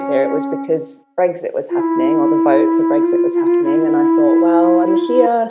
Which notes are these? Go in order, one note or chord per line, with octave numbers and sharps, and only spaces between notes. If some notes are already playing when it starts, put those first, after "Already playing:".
Already playing: C#4
F4
E4
F4
F4
E4
F4
E4
E4
F4
E4